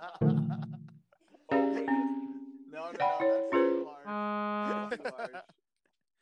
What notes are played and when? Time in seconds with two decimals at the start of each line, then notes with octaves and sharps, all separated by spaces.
0.21 A#2 D3 D#3 F3 A3
1.51 C#4 G4 G#4 D5 F5
1.88 C4 C#4
3.00 D5 F#5 G5 B5
3.20 E4 C#5
3.52 C#4 F4 G#4 B4 C5
4.07 G#3